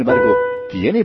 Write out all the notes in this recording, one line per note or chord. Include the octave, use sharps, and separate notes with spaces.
B4